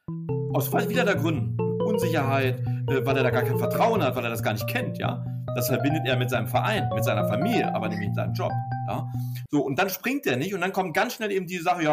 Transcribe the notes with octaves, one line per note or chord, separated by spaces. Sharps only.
E3
C3 A4
C3
F3 G#4
F3
A#2
A#2
F3 A4
F3 B4
A#4
A#2 B4
A#2
B2
B2
B2 A#4
B2 A4
A#4
A#2 A4
G#4
F3 A4
D#5
F3 D5
A#2
A#2
A#2
A#2 D5
F3
B2
B2
B2 D#5
D#5
B2 E5
F5
B2 G5
B2
B2
B2
A#2 F#5
C#5
A#2
C#5
F3 D#5
D#5
F3 F5
F#5
F3 G5
F3
A#2
A#2
B2 G5
B2 G5
B2
B2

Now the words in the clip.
Aus wieder der Gründen. Unsicherheit, äh, weil er da gar kein Vertrauen hat, weil er das gar nicht kennt, ja. Das verbindet er mit seinem Verein, mit seiner Familie, aber nicht mit seinem Job. Ja, so und dann springt der nicht und dann kommt ganz schnell eben die Sache, ja,